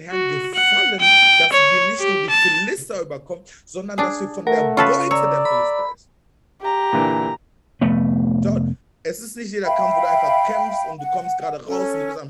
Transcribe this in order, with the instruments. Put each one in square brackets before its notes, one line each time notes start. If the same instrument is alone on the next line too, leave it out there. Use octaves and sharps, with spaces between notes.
[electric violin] F#4
F#5
G5
C#5
G4
A5
[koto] D4 G#4
[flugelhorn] A3 [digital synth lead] A#4 [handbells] F#5
[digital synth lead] C#3 [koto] F4 A4 B4 [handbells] C#6
[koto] C#5 [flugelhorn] D5 [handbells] A#5 E6
[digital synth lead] B5
[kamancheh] G4 A#5
[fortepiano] A#2 D3 E3
[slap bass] F1 A3 B3
[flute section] E5 F5 G5 B5
F#5
C#4 A4